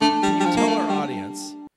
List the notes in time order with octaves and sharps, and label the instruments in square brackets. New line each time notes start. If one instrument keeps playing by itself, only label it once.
[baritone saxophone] A3 [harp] D4
[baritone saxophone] G3
G3
F3
A#3
A3
G3